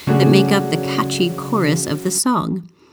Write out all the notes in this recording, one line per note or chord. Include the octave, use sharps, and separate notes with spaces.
C#3 F#3 A3 C#4 D4 F#4 G#4